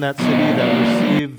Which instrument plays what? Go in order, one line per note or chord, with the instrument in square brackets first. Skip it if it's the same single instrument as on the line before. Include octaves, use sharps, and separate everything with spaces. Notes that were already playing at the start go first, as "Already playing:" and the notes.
[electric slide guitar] A#2 F#3 B3 D#4 G4
A#3 D4 F#4 B4 D5
D3 G3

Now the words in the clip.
that city that received